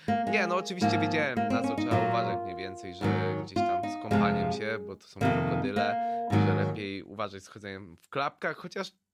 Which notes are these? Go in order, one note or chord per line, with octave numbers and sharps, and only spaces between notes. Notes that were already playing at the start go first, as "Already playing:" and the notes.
A#3
G#3
G#2 F3 A#3
A#3
C4
C#4
D#4
A#2 F#3 F4
G#2 D#3 F#3
F4
D#4
F2 C3 F3 G#3
F2 C3 D#3 A#3
A#3
G#2 D#3 F#3